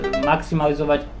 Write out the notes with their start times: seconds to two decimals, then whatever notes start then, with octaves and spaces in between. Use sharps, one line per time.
0.04 G4
0.13 E5
0.23 D5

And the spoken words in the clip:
maximalizovať